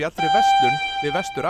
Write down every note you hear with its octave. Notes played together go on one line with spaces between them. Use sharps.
G5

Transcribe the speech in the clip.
í allri vestlun við vestur